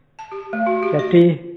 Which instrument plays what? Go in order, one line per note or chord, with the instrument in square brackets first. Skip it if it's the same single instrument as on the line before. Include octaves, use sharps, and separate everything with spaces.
[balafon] A5
G4
A3
F#4
G4
D#5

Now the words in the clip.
Jadi